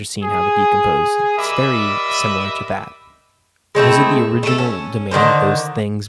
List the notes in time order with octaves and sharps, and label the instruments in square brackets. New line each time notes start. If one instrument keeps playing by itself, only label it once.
[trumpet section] G#4
G3 A#4 D#5 E5 B5 D6
[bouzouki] G#3 A3 C4 E4
A3 A4
C#4
D3 D#3 G#3 C5